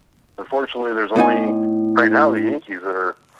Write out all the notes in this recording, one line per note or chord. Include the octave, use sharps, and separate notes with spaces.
A2 B3 D#4 G#5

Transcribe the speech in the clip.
unfortunately, there's only right now the Yankees that are